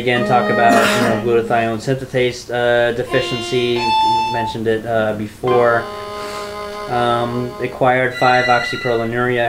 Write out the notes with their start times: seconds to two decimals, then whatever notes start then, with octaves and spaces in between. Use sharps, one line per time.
0.15 G#3 D#5
3.08 F4
3.78 A5
5.48 G#3 G4 C6
8.15 F6 B6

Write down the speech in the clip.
again talk about you know glutathione synthetase uh, deficiency. Mentioned it uh, before. Um, acquired 5-oxyprolinuria